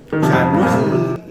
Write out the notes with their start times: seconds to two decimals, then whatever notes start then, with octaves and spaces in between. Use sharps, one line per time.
0.13 D#3
0.22 C3 F3
0.33 F2
0.43 F2
0.53 G2
0.63 F2 A#2
0.74 C3
0.82 D#3
0.92 C3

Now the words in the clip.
o sea, no es,